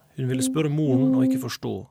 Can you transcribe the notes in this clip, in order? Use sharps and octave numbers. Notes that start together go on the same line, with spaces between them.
C4
C4